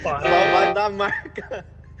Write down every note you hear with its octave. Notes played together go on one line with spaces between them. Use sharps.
F3 G4 D#5